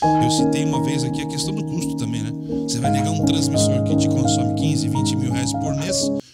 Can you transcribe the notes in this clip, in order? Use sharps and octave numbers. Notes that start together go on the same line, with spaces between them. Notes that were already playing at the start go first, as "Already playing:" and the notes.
D#3 G#5
A#3 C#4
D#3 A#5
A#3 C#4
D#3
A#3 C#4
D#3
A#3 C#4
G#2 F5
D#3 C#4
G#2 D#5
D#3 C#4
G#2 F5
D#3 C#4
G#2 A#5
D#3 C#4 G#5
F5
C#3 D#5
C#5
G#3 C#4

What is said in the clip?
Eu citei uma vez aqui a questão do custo também, né? Você vai ligar um transmissor que te consome 15, 20 mil reais por mês